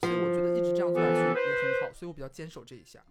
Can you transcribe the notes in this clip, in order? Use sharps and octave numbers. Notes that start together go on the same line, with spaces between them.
F3
E3 B3 A4
B4 C5